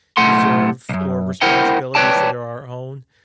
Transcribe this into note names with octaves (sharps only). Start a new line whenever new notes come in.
B1 A2 A3 F#5 C6
B1 F#2
E4 A#4 C5 F#5 G5
B4 C#5 D5 G5 A5